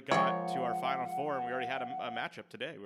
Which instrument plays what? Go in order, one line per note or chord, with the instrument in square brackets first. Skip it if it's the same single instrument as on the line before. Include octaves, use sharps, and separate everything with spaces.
[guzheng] F3 G#3 A#3 [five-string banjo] C#5 [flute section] F5 F#5